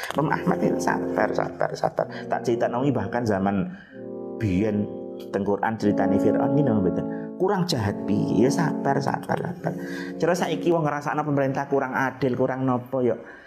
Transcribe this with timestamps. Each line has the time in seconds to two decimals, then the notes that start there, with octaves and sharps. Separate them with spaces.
0.11 F2 C3 D#3
2.00 B2 F#3 A#3
3.89 A#2 G3 C4
5.78 E3 A3 C#4
7.68 F#2 C#3 F#3 A3
9.58 F#2 C#3 F3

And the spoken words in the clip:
Imam Ahmad itu sabar sabar sabar. Tak cerita nawi bahkan zaman biyen tengkuran ceritane Fir'aun ini mboten. Kurang jahat piye? Ya sabar sabar sabar. Cara saiki wong ngrasakno pemerintah kurang adil kurang nopo yo